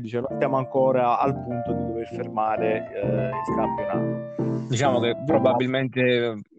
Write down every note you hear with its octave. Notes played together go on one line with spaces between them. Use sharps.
E5
D3 A3 E4 D5 F5
D3 A3 E4
F2 C3 G3 A#3 D4 D5 F5
E5 G5
D5 F5
F2 C3 G3 A#3 D4
A#2 F3 C4
E5
A#2 F3 C4 D5 F5
E5
E5
C2 C3 E3 A3 D5
E5
A5 C6
C2 C3 E3 A3 A5 C6
G5 A#5
D5
C3 E3 A3
C3 E3 A3
A2 G3 C4 E4
E5
A2 G3 C4 E4 E5 G5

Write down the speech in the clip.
dice non stiamo ancora al punto di dover fermare eh, il campionato. Diciamo che probabilmente